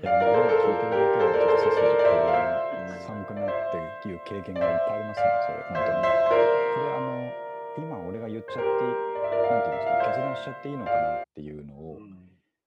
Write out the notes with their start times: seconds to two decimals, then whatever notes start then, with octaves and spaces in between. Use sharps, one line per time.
0.06 D5 F5
0.20 A#4 D5
0.34 A4 C5
0.49 A4
0.64 A4
0.91 G4 A#4
1.20 A4 C5
1.34 A#4 D5
1.48 A4 C5
1.62 A4 C5
1.77 A#4 D5
1.99 D5
2.05 C5 E5
2.28 F5
2.33 C5 E5
3.37 D5
3.48 C5 E5
4.56 D5
4.61 C5 E5
5.17 D5 F5
5.75 C5 E5
6.03 C5 E5
6.26 C5
6.31 A#4 D5
8.48 C5
8.58 G4 A#4
9.15 D5
9.24 E5
9.32 A#4 D5
9.44 D5 F5
9.72 E5
9.86 F5
9.99 C5 E5
10.86 D5 F5